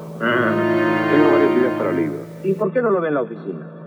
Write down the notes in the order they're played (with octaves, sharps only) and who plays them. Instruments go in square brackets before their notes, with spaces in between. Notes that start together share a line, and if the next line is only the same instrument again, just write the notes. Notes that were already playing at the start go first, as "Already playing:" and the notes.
[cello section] A2 D#4 F4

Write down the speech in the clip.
Ah. Tengo varias ideas para libros. ¿Y por qué no lo ve en la oficina?